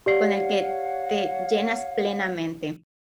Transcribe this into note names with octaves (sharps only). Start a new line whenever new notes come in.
G4 C#5 D5 F5 F#5 C7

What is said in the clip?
con el que te llenas plenamente.